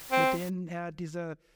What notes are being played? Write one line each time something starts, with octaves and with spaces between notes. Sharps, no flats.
C4